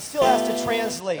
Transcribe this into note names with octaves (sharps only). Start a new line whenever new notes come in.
A3 B3 E4 F4 G4 A4